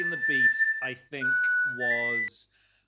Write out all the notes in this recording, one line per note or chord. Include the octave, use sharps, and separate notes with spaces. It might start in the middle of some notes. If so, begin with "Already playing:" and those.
Already playing: A6
F#6
A6
B6